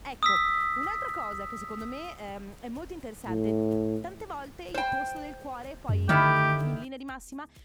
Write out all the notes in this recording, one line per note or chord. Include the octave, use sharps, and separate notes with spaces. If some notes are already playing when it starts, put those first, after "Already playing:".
D#6 E6 B6
A2
C5 G5
F#2
D3 D#3 E4 G4